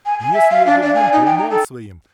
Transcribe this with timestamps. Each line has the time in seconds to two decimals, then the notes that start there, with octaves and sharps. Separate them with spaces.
0.06 G#5
0.20 G#5
0.33 E5
0.50 F5
0.66 D4
0.82 D5
0.94 G#5
1.13 D#4
1.26 G5
1.38 A#5
1.50 A4